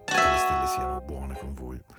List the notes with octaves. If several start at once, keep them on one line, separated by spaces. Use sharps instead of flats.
F#4 E5 G#5 A5